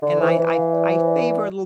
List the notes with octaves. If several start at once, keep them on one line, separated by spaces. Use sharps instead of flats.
D3 D5
E3 C5
E3 E5
F5
D5
C5
D5